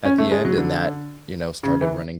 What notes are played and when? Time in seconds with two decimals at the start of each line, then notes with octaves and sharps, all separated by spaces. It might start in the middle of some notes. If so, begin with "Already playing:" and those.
0.05 C#4
0.18 A3
0.31 G#3
0.45 F#3
0.58 D3
1.63 C#3
1.81 E3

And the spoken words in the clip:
at the end and that, you know, started running